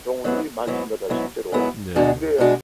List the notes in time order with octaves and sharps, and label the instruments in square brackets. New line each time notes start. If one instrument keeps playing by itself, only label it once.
[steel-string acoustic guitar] G#2 F#3 B3 E4
G#2 F#3 B3 E4
G#2 F#3 B3 E4
G#2 F#3 B3 E4
E2 B2 G#3 D4 F#4
B2 G#3 D4 F#4